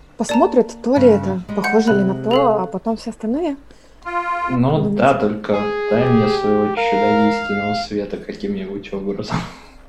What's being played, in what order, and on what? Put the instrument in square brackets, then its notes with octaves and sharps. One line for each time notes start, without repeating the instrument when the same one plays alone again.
[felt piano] A#3 [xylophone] D5 A5 A#5
[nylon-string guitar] G2 C#3
G3 G#3
[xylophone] F#5 G6 C#7
[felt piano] C3 F#6 [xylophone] B5
[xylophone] G#4 A4 F5
[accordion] F4
[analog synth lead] G#4
[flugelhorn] G4
[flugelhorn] A#4 [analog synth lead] F5